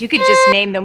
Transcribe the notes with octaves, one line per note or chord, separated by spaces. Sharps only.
C5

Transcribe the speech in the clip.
You could just name them.